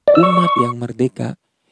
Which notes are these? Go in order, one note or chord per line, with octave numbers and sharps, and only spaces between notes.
D5
E6
C#6